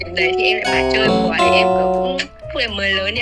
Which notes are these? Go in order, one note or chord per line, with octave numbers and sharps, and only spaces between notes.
F#4
C3 F#5 G#5 A#5
A1 F#3
F#3 F4 E5